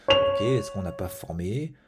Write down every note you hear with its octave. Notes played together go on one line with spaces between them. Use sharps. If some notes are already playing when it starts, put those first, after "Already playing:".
C#5 F7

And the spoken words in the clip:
ok, est-ce qu'on n'a pas formé